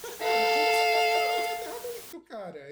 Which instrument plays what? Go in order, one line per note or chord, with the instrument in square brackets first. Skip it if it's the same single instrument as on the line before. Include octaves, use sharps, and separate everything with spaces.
[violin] A4 F5